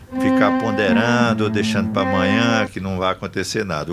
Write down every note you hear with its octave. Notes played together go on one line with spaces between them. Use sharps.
C4
A#3
A2
C4